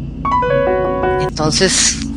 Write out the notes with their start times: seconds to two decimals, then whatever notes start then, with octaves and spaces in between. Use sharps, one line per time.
0.25 C#6
0.32 B5
0.42 B4
0.50 C#5
0.67 F#4
0.85 F#4
1.03 F#4